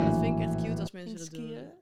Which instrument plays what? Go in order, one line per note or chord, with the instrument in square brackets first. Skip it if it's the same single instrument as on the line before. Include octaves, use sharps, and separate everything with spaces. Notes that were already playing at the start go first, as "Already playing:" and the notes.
Already playing: [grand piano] A#1 A2 F#3 A#3 [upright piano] E3